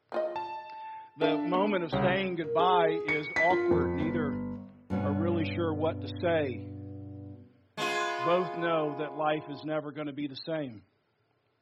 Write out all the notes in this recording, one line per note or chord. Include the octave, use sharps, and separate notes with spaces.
F3 F4 D#5
A5
D4 A4 E5 F5 A5
B3
C2 C#3 G4 C#5
A#4
G#4
C#7
B6
F4
F2
G1
G2 B2 C#4 C#5
G#3 B3 F4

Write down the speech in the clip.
The moment of saying goodbye is awkward. Neither are really sure what to say. Both know that life is never going to be the same.